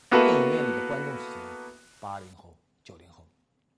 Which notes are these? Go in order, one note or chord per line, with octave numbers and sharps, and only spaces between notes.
A#3 B3 E4 F#4 A4 B4